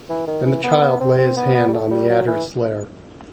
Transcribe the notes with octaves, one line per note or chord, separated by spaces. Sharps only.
E3
D#3
E3
B3
B3
C4
C4
B3
B3
G3
A3
G3
F#3
E3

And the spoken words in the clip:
and the child lay his hand on the adder's lair.